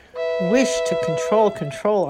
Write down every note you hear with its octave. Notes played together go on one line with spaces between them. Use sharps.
B4 E5